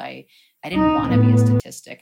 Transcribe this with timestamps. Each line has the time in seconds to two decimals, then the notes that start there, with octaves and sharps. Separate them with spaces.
0.74 D#4
1.05 A2 B3